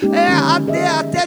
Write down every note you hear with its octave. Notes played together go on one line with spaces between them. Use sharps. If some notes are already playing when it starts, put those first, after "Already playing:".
G#3 A#3 C#4 D#4 G4
D3 D#3 F3 C#4
G#4 D#5 E5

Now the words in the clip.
é até, até